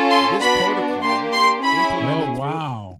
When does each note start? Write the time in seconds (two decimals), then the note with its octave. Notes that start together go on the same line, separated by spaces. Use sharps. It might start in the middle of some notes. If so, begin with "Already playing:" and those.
Already playing: C#4 F4 A4
0.09 C6
0.41 B3 D4 F#4 B5
1.02 A#3 D4 G4 C6
1.33 C6
1.63 C#4 E4 G#4 B5